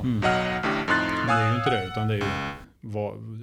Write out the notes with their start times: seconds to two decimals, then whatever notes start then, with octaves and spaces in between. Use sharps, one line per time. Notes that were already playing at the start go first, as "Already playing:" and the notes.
0.22 B1 F#3 D#5 F#5 F6
0.63 A1 A2 D3 G4
0.88 F2 A2 D#4 C6 F#6 A6
1.28 C#5 F5 G#5 D#6 E6 F#6
1.66 F#5
2.21 C#2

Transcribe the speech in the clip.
Mm. Men det är ju inte det, utan det är ju vad,